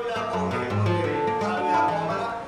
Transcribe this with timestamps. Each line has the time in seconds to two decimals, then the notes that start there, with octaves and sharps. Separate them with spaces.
0.16 A#3
0.33 F#2
0.51 B2
0.70 G#2
0.86 F3
1.04 D3
1.27 A#3
1.41 G#3
1.57 D4
1.74 E4
1.88 E3
2.10 G3